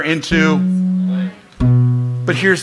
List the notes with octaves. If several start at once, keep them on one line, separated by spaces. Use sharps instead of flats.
F#3
B2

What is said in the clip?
into. But here's